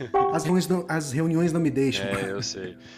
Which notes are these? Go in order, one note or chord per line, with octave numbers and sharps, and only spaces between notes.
G4 F#5 G5 C#6